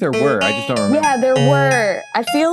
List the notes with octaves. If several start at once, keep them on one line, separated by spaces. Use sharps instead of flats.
A3
C#4
D5
G#5
C#3
G#5
F5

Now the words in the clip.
there were. I just don't remember. Yeah, there were. I feel